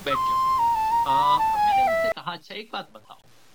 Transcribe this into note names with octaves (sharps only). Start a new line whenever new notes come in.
E6
C6
A#5
A5
A#5
A#5
B5
A5
G#5
G5
E5